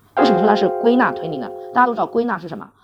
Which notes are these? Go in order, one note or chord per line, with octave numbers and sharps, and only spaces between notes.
F#4 G#4 C5 F5 G5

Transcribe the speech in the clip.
为什么说它是归纳推理呢？大家都知道归纳是什么？